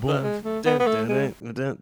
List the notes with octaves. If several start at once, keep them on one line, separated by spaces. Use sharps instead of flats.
G#3
A3
B3
B3
A3
G#3